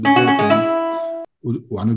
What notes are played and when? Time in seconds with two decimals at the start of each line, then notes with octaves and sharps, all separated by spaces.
0.05 C#4
0.16 F#4
0.27 C#4
0.39 G#3
0.50 E4